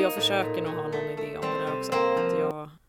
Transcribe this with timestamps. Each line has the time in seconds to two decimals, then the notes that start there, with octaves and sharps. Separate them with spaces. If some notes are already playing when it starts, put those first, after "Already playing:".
Already playing: A#3 D#4
0.17 A2
0.42 A#2
0.66 A#2
0.92 A3
1.17 A3
1.42 G3 C4
1.67 C3
1.92 A#3 C4
2.17 F3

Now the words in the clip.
jag försöker nog ha någon idé om det där också. Att jag,